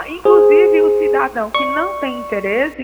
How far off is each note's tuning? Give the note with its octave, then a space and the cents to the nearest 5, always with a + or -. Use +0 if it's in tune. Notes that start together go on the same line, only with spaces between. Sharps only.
G#4 +0 C5 +0
D5 +0 C#6 +0